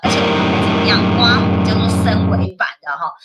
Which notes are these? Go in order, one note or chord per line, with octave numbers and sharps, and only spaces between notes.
F#2 A2 D#3 G3 C4 A#4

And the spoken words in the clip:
而且我们还怎么样？刮胡叫做升维版的哈。